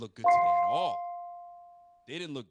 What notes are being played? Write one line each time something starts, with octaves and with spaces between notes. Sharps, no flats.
F5 C6 C7